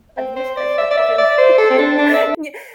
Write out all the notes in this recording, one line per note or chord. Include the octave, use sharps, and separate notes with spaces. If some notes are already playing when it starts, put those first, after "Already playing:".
C4
C5
D5
E5
D5
E5
D5
C5
A4
C4
D4
D4
E5